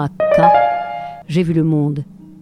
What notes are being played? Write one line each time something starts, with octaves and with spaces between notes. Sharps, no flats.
D#5
D5
G#5
F5